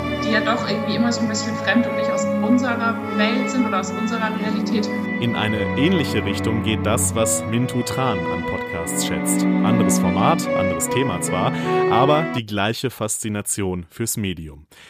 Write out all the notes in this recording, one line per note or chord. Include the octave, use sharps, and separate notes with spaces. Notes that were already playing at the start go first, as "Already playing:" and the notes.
Already playing: E2 B2 A3 D4 D5
G#2 E3 A3 C#4
C#5
G#2 G#3 C#4
A4
G#2 F#3 B3 D4 A4
B4
F#2 D3 A3
A2 E3 B3 C#5
B4
C#3 F#3 B3 D4
C#5
D5
C#3 E3 B3 C#5
B4
A4
F#4
E3 B3 E4